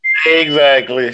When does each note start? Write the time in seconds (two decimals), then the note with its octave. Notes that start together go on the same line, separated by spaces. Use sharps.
0.04 C7
0.14 G#6
0.23 C7
0.32 F#7